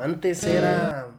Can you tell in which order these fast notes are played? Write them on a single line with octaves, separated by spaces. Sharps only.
F#4 G#3 D#3 F#3